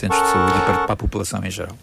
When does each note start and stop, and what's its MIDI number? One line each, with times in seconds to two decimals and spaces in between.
0.10 0.85 61
0.10 0.85 69
0.10 0.85 70
0.10 0.85 78
0.10 0.85 81
0.10 0.85 85